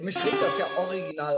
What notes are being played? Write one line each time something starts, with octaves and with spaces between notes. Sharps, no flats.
F4
D4
G4
C#5